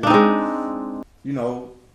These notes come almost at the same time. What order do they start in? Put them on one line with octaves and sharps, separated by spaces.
D4 D#4 C4 G#3